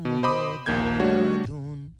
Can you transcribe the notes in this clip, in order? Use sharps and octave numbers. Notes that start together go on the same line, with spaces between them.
B2
C5 D#5 B5 D6 D#6
A#1 D#2 A#3 G6 G#6
G3 A3 D4 F#4 C#5